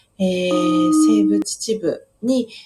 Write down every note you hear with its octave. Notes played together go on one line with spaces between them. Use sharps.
D#4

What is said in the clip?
えー、西部秩父に